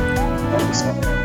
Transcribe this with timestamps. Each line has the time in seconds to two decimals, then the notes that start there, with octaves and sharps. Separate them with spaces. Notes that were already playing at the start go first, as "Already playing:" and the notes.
Already playing: D#3 B3
0.43 D3 D4
0.52 D#3
0.62 A#2
0.71 B2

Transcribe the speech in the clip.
なんですかね。